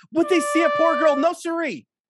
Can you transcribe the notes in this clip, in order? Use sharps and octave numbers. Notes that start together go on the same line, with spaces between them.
D5